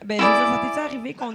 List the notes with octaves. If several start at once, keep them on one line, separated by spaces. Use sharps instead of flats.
E4 G#4 D5